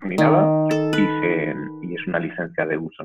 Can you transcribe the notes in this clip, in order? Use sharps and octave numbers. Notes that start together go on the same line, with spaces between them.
D#3
A4
B4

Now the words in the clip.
ni nada, y, se, y es una licencia de uso.